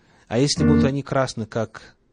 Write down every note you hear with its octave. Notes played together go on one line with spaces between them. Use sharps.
F2 D#3 A#3 D4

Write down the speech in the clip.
А если будут они красны, как